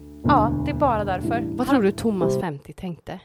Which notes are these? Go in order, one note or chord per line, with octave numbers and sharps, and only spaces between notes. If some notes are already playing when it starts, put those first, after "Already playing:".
Already playing: D2
E1 D2 D3
A1 A2 E3 G3 D4
C3 G3 C4 G4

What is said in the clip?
ja det är bara därför. Vad tror du Thomas 50 tänkte?